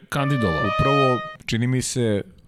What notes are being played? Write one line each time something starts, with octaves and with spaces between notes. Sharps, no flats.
D5
D#5